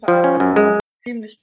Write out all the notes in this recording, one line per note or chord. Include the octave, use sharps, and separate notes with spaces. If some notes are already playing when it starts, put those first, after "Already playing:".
F3
C#4
F#2
G#3